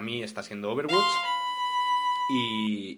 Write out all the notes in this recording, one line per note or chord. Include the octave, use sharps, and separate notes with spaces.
F5 C6
B5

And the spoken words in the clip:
mí está siendo Overwatch y,